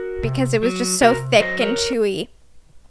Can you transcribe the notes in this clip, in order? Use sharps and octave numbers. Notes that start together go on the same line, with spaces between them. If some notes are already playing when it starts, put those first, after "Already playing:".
Already playing: F#4 A#4
C3
F#3
C3 F#4 A#4
F#3 C5 D#5
A#4 C#5